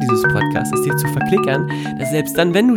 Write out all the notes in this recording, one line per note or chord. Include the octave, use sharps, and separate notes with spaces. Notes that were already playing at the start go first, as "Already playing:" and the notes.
Already playing: A3
F#4
D3
D4
A3
F#4
D3
D4
A3
F#4
D3
D4
A3
E5
C#4
A4
E4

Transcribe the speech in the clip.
dieses Podcasts ist dir zu verklickern, dass selbst dann, wenn du